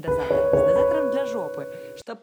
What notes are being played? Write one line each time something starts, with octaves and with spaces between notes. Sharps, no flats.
B4
C#5
C#5
B4